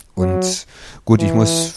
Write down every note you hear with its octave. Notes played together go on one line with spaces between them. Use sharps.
F#3
E3